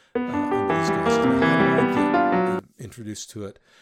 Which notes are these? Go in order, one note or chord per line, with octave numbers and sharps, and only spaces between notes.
B3
D4
G4
E3
G3
A#3
C3
E3
G3
B3
D4
F4
F#3